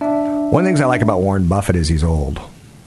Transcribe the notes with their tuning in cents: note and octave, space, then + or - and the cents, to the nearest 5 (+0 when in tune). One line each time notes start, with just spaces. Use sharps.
D4 +0 E5 +0